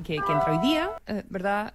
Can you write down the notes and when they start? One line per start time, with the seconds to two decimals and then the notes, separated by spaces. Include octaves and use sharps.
0.17 G4
0.23 B5
0.29 E5
0.34 F#5